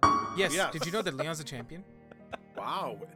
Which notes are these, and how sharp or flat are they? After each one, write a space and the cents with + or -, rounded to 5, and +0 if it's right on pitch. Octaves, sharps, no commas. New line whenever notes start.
C#6 +20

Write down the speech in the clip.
Yes. yes. Did you know that Leon's a champion? Wow.